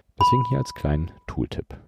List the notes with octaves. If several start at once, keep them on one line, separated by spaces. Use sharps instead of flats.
B5